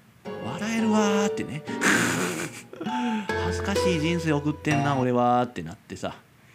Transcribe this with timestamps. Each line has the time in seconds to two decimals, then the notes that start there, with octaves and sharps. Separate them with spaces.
0.25 D2 G2 F#3 G#4 C#5
0.78 G#2 F#4 A4 A#4 G5 A#5
1.07 D5 F#5
1.67 F#3 A#3 C#4 D#4 G4 G#4
1.90 D#2 A#2 F3 C4 G#5
2.86 F#5 A5
3.29 F2 A3
3.76 B4
4.71 A#2 F5